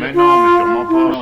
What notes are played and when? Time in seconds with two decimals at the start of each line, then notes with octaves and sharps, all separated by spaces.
0.14 F4
0.89 E4